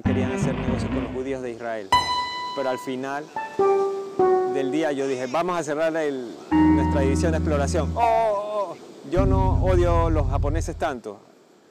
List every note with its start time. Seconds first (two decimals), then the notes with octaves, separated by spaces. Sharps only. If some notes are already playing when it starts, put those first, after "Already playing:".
0.05 G2 G3 B3
0.25 G3
0.41 C#2 D3 F3 B3
0.53 G#1
0.68 B1 F#2 A2 A#3
0.91 C2 C4
1.92 B5
3.36 A5
3.59 G4
4.19 F#4
6.51 E2 F#3 D#4 A#5
8.03 F#5
9.17 E1 A1 D#2 C4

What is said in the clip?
querían hacer negocios con los judíos de Israel. Pero al final del día yo dije, vamos a cerrar el- nuestra división de exploración. ¡Oh, oh, oh! Yo no odio los japoneses tanto,